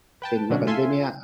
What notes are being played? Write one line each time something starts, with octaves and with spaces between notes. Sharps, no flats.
B4 G5 A5
B2 D3 F#3 C#4 D4 F#4
F4 A4 E5 G#5 C6